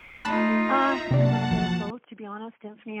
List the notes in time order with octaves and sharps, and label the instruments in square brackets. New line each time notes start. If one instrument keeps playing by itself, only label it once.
[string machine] A3 [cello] D#4 F4 [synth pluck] A5 B5 F#6
[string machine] E5 A#5
[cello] F#2 A#3 [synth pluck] C3 D4 [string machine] F#5 A5
[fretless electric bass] F3 F#3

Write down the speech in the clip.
Uh, I think a little bit of both, to be honest, Anthony.